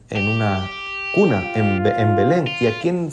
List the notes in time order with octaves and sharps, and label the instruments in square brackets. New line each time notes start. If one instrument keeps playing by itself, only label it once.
[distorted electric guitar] G4
[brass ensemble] F4
[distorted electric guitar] F4